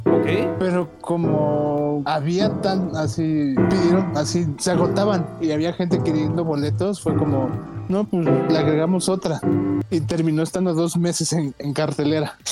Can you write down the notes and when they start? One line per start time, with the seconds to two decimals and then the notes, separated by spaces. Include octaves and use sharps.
0.06 G#2 F3 G#3 B3 E4
1.23 E2 B2 G#3 C#4
2.40 G#1 F#2 C#3 E3 A3
3.57 B1 A2 F3
4.74 A#1 A#2 G3
5.91 F1 E2 B2 G3
7.09 A1 G2 D#3
8.26 C#3 E3 G3 C4 E4
9.43 G2 D3 F3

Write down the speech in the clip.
Ok. Pero como había tan así, pidieron así, se agotaban y había gente queriendo boletos, fue como, no, pues le agregamos otra y terminó estando dos meses en, cartelera.